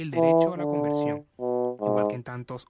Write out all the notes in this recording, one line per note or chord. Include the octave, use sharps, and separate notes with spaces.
E3
D3
B2
G#2